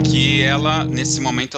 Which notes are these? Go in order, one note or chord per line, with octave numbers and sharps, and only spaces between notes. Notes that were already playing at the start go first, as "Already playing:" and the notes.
Already playing: F1 D#2 D#3